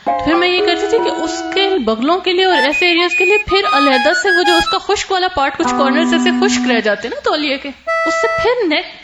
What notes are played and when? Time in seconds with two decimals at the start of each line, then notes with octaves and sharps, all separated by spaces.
0.07 D4 C5 F5
0.33 G5 D6
0.58 E4 G#4 F#5
0.98 F4
2.52 A5
2.72 D#7
2.97 C6
3.10 D#7
3.49 D#6
3.63 D#6
3.91 G#5
4.11 F#6
4.26 G#6
4.44 G#5
4.66 E6
5.61 B3 G4
7.87 E5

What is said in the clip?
تو پھر میں یہ کرتی تھی کہ اس کے بغلوں کے لیے اور ایسے ایریاز کے لیے پھر علیحدہ سے وہ جو اس کا خشک والا پارٹ کچھ کارنر ایسے خشک رہ جاتے ہیں نا تولیے کے۔ اس سے پھر نیک